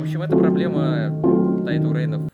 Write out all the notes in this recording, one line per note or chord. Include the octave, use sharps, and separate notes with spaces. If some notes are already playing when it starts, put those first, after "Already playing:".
Already playing: D#3
F#3 A3 C4 F4
D#3
F#3 A3 C4 F4
D#3